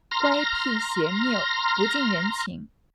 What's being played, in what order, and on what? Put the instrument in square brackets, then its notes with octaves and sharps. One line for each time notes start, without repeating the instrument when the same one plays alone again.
[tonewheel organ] A#5 C6 F6 A#6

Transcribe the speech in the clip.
乖僻邪谬、不近人情，